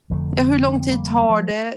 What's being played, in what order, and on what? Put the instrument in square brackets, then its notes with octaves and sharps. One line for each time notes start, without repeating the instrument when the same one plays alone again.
[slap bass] F1 F2 D3 F3 A3
D4
C4
G3 A#3
A#3
F3 A3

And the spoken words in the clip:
ja, hur lång tid tar det?